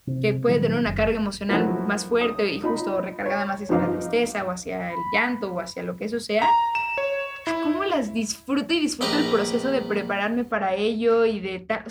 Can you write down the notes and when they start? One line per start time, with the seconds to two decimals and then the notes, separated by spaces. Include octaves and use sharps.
0.07 C3
0.48 A#2 D#3 F#3 G3
0.85 F#1
1.49 F3 F#3 A3 E4 F#4 A#4
2.21 D#6
2.64 D#4 F4 B5
3.26 C#5
3.69 G2 F3 B3 D#4 F5 D6
4.92 B5
6.42 A#5
6.75 E7
6.98 C#5
7.47 E4
9.01 A#1 G4 B4 D#5 A#5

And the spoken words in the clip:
que puede tener una carga emocional más fuerte y justo recargada más hacia la tristeza o hacia el llanto o hacia lo que eso sea, cómo las disfruto y disfruto el proceso de prepararme para ello y de tal, o